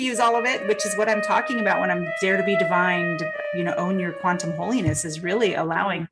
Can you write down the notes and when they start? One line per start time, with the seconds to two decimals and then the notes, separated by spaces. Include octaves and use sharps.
0.13 D#5
0.30 D#5
0.45 C#5
0.61 D5
0.77 D#5
0.99 D5
1.09 D#5
1.41 D#5
2.01 D#5
2.04 E5
2.69 D#5
3.32 D5
3.95 C#5
4.28 D5
4.59 D#5
5.23 E5
5.40 C#5
5.47 D5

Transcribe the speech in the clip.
use all of it which is what i'm talking about when i'm dare to be divine to you know own your quantum holiness is really allowing